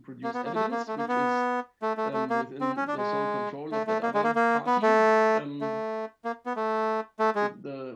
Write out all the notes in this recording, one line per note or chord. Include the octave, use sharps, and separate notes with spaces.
A#3
B3
A#3
A3
A#3
A3
A#3
B3
A3
A3
A3
A#3
C4
C#4
D4
G#3
A3
A3
A#3
G#3
A#3
A#3
B3
A3
A3
A#3
B3
A3
A3
G#3